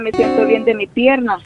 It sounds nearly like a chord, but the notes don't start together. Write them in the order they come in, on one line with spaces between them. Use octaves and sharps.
F#4 D4 C4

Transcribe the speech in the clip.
me siento bien de mi pierna.